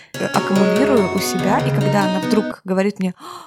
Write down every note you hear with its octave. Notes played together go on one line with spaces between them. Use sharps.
C#4
F#3
G#3
F#2
F#4
B3
D#2
C#3
D#4
D#4
B3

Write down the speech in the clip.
э, аккумулирую у себя. И когда она вдруг говорит мне,